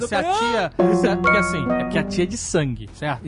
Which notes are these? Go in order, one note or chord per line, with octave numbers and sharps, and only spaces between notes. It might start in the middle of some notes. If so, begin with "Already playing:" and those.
F3 F#3 F4 C#5
B4 D#5 C#6 F6 C#7
B3 D#5
G3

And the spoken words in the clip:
Mas se a falei, "Ah." tia. se a- porque assim, é porque a tia é de sangue, certo?